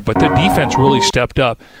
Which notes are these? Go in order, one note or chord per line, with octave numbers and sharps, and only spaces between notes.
F#2 F#5
F#5
F#2
F#5
F#2 G5
B3 G#5
A#5
G3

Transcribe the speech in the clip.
But the defense really stepped up.